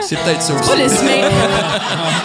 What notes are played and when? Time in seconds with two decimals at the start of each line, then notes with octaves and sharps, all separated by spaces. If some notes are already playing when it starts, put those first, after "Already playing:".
0.15 C3 E3 A#3
0.51 C#3 F#4 A4
0.96 G3 D#5 F5
1.33 C#5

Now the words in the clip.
C'est peut-être ça aussi. Pas le smegma.